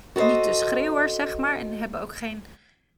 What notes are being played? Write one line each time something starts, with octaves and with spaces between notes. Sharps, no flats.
F#4 A4 A#4 C5 D#5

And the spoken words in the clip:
niet de schreeuwers, zeg maar. En hebben ook geen